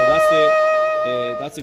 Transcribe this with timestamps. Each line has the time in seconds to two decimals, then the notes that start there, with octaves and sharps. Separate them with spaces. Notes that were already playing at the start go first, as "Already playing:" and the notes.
Already playing: D#5